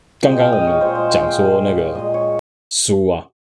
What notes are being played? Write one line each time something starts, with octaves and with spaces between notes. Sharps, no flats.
A#2 G#3 G5
F5
D#5
C#5
A#2 G#3 C5
C5
G5
F5
A#2 G#3
A#2 G#3 D#5
C#5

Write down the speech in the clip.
刚刚我们讲说那个书啊，